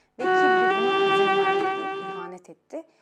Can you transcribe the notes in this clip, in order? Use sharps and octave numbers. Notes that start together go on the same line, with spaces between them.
F#4
G4
G4